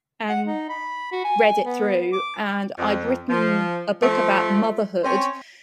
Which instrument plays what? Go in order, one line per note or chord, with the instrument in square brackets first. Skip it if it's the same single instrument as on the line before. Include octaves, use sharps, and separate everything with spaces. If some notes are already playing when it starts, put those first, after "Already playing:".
[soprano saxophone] F#5
D#4
B5
F#4
G#5
B3
D6
[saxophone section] F2
F3
F3 A3
C4 C#4 C5 C#5